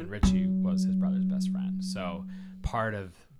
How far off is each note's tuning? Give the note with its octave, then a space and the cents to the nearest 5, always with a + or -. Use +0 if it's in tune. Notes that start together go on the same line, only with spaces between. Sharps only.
F#3 +30